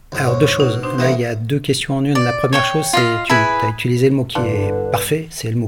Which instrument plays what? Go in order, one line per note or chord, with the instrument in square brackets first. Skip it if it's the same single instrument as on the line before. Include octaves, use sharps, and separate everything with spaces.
[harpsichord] D2 G#2
[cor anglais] C#5
[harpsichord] B2 [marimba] D#4
[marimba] D4 D#6 [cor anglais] C5
[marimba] E3 E5 A#6 [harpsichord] A3 B3 F4
[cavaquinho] D5
C#5 G5 C#6
F4 D#5 F5
E4 G#4 B4 G#5
[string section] G1 [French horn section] D3 [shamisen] E3 D4 F4 [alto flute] B4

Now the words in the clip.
Alors deux choses. Là, il y a deux questions en une. La première chose, c'est tu as utilisé le mot qui est parfait, c'est le mot